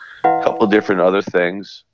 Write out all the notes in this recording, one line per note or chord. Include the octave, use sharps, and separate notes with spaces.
E4 B4 D#5 F5 F#5 C6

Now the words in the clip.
a couple of different other things.